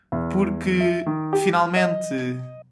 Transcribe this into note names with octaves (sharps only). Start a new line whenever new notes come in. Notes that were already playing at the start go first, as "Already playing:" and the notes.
E2
E5
D#3
G4
F6
D#5